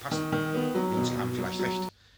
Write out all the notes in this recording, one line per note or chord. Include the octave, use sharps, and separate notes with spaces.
D#3
D#3
B3
F#3
B2
B2
F#3
F#3